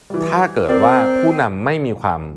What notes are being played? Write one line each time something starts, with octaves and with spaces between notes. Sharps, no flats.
E3 G3
C4 A#4 D5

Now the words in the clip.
ถ้าเกิดว่าผู้นำไม่มีความ